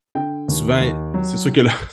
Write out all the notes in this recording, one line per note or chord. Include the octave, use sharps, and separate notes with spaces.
D3 G5
D#2
D#2
F#3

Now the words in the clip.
souvent, c'est sûr que là,